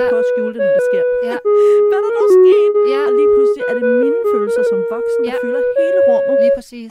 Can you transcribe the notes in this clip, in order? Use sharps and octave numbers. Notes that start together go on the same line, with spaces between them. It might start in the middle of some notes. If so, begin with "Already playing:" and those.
Already playing: B4
C#5
B4
G#4
A#4
G#4
F#4
G#4
G#4
B4
B4
A#4
G#4
A#4
B4
A#4
B4
C#5